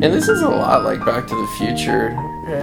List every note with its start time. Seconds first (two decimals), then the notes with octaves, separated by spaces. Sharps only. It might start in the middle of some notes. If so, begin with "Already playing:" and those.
Already playing: A#1 G#2 D#3 G#3 C4
0.22 G6
0.29 F6
0.73 D#6
1.01 D6
1.31 C6
1.60 D#2 D#3 A#3 F5
1.88 G#5
2.18 A#5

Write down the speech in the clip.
and this is a lot like Back to the Future, Yeah.